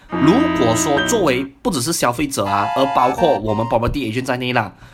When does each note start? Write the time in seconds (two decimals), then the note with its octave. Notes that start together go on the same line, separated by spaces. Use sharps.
0.12 F2 D#4 E4
0.96 B1 G6 G7
2.46 F5 G#5 A5 B5
2.98 F#5 G#5 A5 D6 E6
3.17 A#3 G5 A5 A#5
3.48 A#5 C6